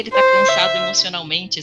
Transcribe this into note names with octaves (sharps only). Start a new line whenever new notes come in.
C5
E5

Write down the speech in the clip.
ele tá cansado emocionalmente,